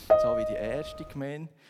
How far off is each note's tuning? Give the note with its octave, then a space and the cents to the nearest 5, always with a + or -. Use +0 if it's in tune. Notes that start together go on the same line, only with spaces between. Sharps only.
D#5 -5